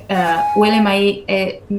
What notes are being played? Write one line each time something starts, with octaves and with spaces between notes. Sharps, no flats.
F#5
G#5
G#5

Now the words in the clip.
Uh, o LMIA é